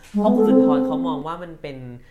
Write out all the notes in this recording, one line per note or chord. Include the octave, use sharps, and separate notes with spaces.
G#3
B3
A4
C4